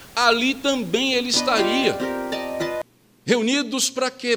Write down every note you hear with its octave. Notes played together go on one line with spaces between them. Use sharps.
B3 D4 B4 D#5
F4 G4 F5 G5
D5
C4 G4 A#4
D5 D#5 A5 A#5
F4 B4 D#5 A5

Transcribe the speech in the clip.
ali também ele estaria. Reunidos para quê?